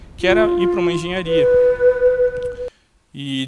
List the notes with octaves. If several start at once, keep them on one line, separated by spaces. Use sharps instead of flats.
F4
B4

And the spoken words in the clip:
que era ir para uma engenharia. E